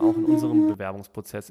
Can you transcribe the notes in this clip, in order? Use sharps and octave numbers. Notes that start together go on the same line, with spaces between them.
E4
D#4
D#4